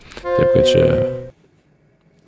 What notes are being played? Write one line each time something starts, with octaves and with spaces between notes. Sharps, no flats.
F4 C5
B2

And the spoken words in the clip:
Taip, kad čia